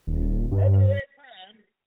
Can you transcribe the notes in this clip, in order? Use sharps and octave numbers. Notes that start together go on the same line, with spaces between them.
D#1
G2